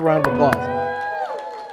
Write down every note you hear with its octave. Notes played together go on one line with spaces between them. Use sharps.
D5
C#5
F#1 E2 B2 B4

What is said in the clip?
a round of applause.